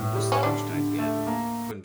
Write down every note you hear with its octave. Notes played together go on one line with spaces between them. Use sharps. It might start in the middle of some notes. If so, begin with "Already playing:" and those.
Already playing: A2 B3
G3
C#4
D3 D4
D3
A3
A#3